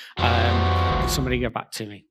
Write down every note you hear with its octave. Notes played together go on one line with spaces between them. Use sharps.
F2 E3 F3 G3 F#4
G#1 D2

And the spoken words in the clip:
Um, can somebody get back to me?